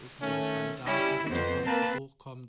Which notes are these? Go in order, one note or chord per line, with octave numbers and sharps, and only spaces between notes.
D#3 A3 C#4
G3 C#4 E4
F2 B3 C5
A#3 C4 A#4 B4 A5